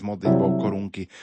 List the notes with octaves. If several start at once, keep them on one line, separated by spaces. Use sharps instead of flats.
C3 F#3 G3 E4 A4 E5